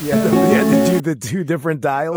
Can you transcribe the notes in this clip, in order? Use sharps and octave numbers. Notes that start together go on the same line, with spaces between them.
A3
C#4 F#4
A3
C#4 F#4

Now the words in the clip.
You had to you had to do the two different dials.